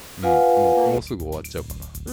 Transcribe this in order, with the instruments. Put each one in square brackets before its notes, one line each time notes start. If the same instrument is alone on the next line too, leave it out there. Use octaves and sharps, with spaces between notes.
[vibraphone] F4 B4 F5 F#5 G#5